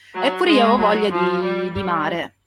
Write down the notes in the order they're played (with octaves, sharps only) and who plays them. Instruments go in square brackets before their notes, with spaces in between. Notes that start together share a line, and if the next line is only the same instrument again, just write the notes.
[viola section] F#3
G#3
F#3
F3
G3
G3